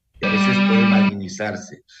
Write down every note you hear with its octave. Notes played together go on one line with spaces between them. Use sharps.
G3